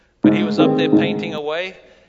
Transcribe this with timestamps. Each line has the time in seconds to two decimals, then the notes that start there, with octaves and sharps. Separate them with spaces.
0.24 G#2
0.58 D#3 C4 G#4
0.93 G#2